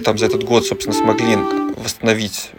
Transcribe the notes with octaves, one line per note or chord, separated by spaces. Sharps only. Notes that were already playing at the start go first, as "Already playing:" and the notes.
Already playing: A4
F#4
G4
G4
D4
E4 A4
G4
D4